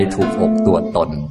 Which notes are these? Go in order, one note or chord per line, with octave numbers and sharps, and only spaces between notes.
A3 B3 F4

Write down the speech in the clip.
ถูกอกตัวตน